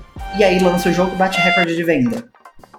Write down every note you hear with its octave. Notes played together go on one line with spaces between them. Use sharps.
G5
F5